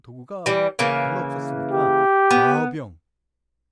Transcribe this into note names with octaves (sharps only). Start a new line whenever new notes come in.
E3 G3
C#3 E3 A#3
G4
B3